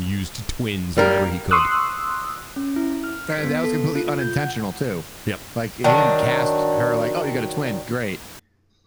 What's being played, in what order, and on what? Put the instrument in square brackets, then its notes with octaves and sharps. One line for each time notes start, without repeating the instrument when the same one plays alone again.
[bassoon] G3 [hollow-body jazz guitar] A#3 A#4
[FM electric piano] C6 C#6 D#6 E6 F#6
[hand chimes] C#4
E4
F6
B6
B3
A4
F4
G6
F#5
[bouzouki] D#3 F#3 D4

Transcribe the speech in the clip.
used twins wherever he could. Uh, that was completely unintentional too. Yep. Like he didn't cast her like, oh, you got a twin, great.